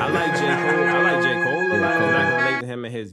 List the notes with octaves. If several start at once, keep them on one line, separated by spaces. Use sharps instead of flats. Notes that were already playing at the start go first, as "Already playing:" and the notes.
F3 G#5
E3
C#4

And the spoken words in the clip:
I, I like- like J Cole. I like J Cole a Yeah, lot because I can relate to him and his